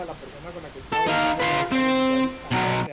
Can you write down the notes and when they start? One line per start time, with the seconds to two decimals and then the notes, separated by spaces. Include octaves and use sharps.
0.92 A4
1.07 D#4 F5
1.40 F4 B4
1.72 C4
2.52 B2 F#3